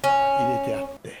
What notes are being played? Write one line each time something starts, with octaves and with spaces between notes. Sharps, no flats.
C#4